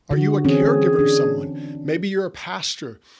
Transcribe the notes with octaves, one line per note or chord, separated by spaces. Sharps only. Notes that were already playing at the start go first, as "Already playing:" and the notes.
D3 F#4
E3 C4 C#4 G#4
D4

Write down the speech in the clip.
Are you a caregiver to someone? Maybe you're a pastor.